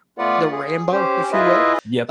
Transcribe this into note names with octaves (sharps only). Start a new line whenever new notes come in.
A3 B3 F4 B4 D5 F#5
G#4
C#4 G4 C5
E4 F4 G#4 B4 D#5 E5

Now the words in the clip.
the Rambo, if you will. Yep.